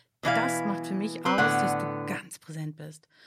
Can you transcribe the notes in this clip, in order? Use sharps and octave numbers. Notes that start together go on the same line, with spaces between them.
B2 E3 E4 F5
C4 B4
A2 D3 B3 F#5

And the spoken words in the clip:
das macht für mich aus, dass du ganz präsent bist.